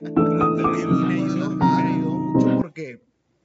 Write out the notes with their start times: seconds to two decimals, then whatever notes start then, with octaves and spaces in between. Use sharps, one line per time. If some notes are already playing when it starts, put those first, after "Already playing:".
Already playing: E3 A3 D4
0.17 E3 A3 D4 E6
0.41 D#6
0.64 D6
0.89 C3 D#3 F#3
1.61 C3 D#3 F#3 A#5
2.34 B2 G3 C4 D#4